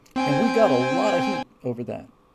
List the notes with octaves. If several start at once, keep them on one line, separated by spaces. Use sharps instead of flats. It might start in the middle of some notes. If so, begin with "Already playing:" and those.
C4 G5 G#5